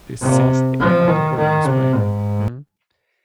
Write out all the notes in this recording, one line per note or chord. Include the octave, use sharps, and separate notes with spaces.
C3
F3
D#3
D#3
C3
G#2